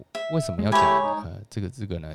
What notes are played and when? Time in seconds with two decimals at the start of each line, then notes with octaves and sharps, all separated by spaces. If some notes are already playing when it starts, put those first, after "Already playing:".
0.15 E5
0.59 G#3
0.72 A3 E4 G4 C#5 G#5
1.04 D#4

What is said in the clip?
为什么要讲呃这个这个呢？